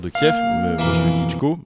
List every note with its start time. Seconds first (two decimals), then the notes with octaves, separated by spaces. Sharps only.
0.15 A#3 F5
0.79 F2 B2 E3 A#3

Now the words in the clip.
de Kiev, M. Klitschko,